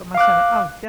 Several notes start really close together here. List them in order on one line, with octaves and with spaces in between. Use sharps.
F5 D6 F#6